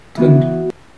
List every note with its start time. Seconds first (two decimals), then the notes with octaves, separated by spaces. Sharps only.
0.17 E3 B3 F#4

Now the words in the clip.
drin.